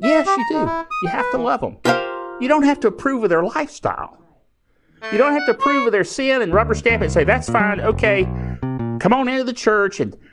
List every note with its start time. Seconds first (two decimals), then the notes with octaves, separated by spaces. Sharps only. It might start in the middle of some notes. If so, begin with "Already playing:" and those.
0.03 E5
0.26 G4
0.38 A#5
0.53 D#4
0.65 E4
0.91 D#6
1.05 G5
1.17 B4
1.34 E3
1.85 F4 G4 A#4 C5 F5
5.02 A3
5.37 F#5
5.61 C#5
6.53 D2
6.90 E2
7.01 C2
7.25 D#2
7.48 A#2
7.60 G3
7.76 A1
7.91 F1
8.05 C3
8.20 B1
8.63 C3
8.79 A#2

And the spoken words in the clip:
Yes, you do. You have to love them. You don't have to approve of their lifestyle. You don't have to approve of their sin and rubber stamp it and say, that's fine, okay, come on into the church and,